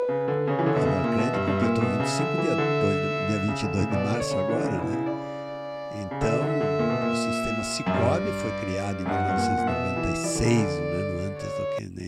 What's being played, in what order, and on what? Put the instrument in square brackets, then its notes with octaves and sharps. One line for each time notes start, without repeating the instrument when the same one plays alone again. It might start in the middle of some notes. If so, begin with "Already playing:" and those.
Already playing: [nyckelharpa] B4
[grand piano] C#3
D3
[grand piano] C#3 [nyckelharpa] C#5
[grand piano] E3
D3
[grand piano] B2 [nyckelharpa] E5
[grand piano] C#3
A#2
B2
G2
G2
[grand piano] A#2 [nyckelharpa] E5
[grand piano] B2
C#3
D3
E3
D3
C#3
D3
C#3
[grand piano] B2 [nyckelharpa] D5
[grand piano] D3
[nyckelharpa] C#5
[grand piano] C#3
[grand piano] E3 [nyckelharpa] D4
[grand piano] D3
C#3
[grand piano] B2 [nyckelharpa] E4
[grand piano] C#3
[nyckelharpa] D5
[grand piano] C#3
[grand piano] D3 [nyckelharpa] E5
[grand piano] D3
[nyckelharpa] E5
[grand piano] D3
A#2
B2
A#2
F#2
[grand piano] G2 [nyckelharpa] D5
[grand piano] F#2
[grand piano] G2 [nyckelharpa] F#5
[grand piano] G2
A#2
A#2
[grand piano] B2 [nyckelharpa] E5
[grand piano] E3
[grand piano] E3 [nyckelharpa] D5
[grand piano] D3
C#3
D3
[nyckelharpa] C#5